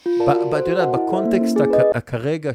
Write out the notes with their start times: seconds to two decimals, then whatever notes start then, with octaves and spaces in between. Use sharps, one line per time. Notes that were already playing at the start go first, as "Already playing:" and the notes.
0.06 F4
0.20 A#4 D5 F5 A5
0.36 F#4
0.50 A4 C5
0.66 F#4
0.80 A#4 D#5 F#5 A5
0.96 E4
1.10 A4 C5 E5
1.25 A#3
1.41 C#4 E4
1.56 G#4
1.70 B4 D#5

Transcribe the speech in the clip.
את יודעת, בקונטקסט כרגע